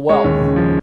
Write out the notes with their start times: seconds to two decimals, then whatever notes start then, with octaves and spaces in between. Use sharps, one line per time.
0.09 G#3 C#5
0.24 D#2
0.41 C#3
0.56 F3